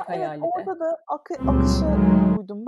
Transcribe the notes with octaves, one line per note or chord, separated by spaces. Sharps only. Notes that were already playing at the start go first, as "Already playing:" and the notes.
C#2 A#2 F#3 G3 C4
A2 D#3 F#3 G#3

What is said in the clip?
ya hayali evet, Orada da akı, akışa uydum.